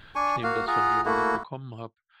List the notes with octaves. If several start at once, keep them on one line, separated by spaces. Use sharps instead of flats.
D4 G#5 C#6
A#3 F#4 F5
F4 G#4 F#5 A#5
A3 A#3 E4 F#4